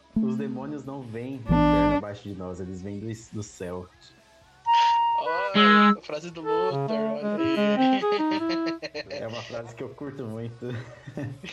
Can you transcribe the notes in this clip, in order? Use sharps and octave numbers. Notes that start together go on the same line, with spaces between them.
A3
A#1 E3 B3 D4
A#5
B4
G#3 E6
A4
C#3
A3
G#3
E4
G#3
C4
G#4
D#4
E4